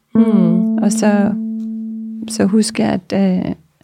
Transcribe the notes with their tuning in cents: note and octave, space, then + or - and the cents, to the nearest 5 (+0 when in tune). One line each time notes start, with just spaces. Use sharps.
A3 +15